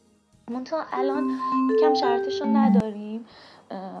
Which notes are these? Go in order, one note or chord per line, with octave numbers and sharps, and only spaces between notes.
G4
C4
C6
C4
A4
G5
G4
A3
G3